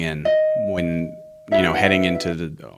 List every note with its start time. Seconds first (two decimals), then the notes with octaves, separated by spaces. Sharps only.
0.25 D#5
1.51 D#4 F#4 B4 E5
1.74 F#5
1.84 E5
2.15 E5